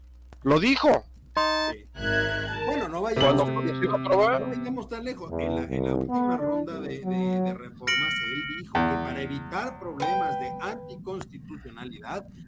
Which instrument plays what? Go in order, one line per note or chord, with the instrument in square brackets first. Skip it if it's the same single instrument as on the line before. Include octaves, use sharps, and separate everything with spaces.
[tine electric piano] D#4 [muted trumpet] A5 [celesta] C6
[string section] G#1 D#3 A#4 E5 F#6 G#6
A#4 A5
[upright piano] C3 F#7
[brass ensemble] E2
C2
B3
D4
C2
F#3
[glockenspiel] F6 A#6 C#7 D7 F#7
[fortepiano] E2
[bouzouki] B4 G5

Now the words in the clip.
Lo dijo. Sí. Bueno, no vayamos, tan, lejos, no vayamos tan lejos. En la, en la última ronda de, de, reformas, él dijo que para evitar problemas de anticonstitucionalidad